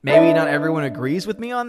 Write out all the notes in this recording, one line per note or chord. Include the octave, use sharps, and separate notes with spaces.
D4 B4 D#5 E5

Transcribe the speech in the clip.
maybe not everyone agrees with me on